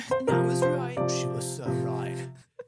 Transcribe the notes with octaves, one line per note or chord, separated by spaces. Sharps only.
C5
C3 F3 A#4
C5
C3 F3 D5
C3 F3